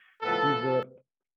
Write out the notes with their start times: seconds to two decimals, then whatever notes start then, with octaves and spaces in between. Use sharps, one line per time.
0.21 A2 F3 B3 A4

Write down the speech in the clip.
diese